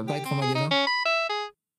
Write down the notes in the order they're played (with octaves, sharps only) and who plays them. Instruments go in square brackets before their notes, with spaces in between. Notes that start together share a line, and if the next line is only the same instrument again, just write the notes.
[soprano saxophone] G4
C4
G#4
D#4
C#4
B5
E5
G#4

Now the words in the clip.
va pas être en magasin.